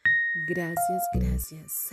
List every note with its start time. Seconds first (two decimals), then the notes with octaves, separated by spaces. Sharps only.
0.05 A#6
0.77 F5
1.15 B1